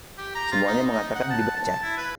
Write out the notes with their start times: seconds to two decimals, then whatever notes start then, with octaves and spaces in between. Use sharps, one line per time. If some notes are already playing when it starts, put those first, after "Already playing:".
0.18 G4
0.35 A#5
0.52 F4
0.67 D#4
0.92 D#4
1.15 F#5
1.30 A5
1.56 A5
1.83 E4
1.97 B4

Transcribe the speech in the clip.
Semuanya mengatakan dibaca.